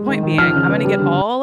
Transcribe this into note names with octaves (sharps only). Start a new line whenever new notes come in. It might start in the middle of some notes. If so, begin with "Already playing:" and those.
Already playing: G#3
D#3
D#3
F3 F6
C#3
B3
G3
D3